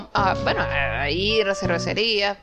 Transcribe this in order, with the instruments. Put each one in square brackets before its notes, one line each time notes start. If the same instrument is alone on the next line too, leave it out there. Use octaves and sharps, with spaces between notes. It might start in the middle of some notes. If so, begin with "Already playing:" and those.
[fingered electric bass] C#2 A2 C#3 [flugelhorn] C#5
[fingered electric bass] G#1
[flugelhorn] D5
[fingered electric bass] B2 F#3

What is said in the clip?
a- bueno, a ir a cervecerías,